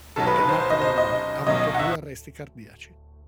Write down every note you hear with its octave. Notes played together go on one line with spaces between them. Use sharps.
B1 B2 F#3 A4
B4
B4
C5
C5
D#5
C5
D#5
B1 B2 F#3 D#5
F#5
E5